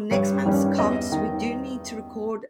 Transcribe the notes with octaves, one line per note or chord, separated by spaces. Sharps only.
G2 C#5
D#3 G3 C#4
E2 D#5
D#3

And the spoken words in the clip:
next month's comps, we do need to record